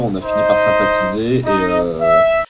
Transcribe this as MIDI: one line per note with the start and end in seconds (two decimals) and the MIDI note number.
0.22 1.14 63
0.22 1.14 72
0.22 1.14 75
1.44 1.79 63
1.44 1.79 75
2.01 2.41 76